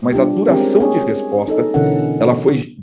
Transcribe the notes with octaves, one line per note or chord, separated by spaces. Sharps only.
G3 D4 F4 G4
G#3 C4 C#4 G4 G#4 A#4
G#4 C#5
D#4 A4 D#5
B2 D3 E3 C#4 A#4 F#5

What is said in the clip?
mas a duração de resposta ela foi